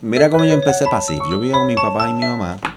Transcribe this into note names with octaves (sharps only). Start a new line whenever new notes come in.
A4 E5
B4
C#5
B4
C#5
F#5
A5 B5
E6
C#6
E6
C#5 B5
A5 C#6
A5 E6
E5